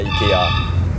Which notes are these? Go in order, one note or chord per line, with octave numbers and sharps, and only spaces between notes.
A5 D6 D#6